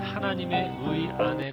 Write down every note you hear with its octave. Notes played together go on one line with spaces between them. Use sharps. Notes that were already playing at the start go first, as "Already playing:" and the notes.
Already playing: G2 B2 G5
C4
C2 F#5
C2
D#3 C5